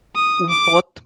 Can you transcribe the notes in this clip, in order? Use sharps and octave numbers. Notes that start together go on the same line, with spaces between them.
D#6
D6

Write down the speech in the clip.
un pod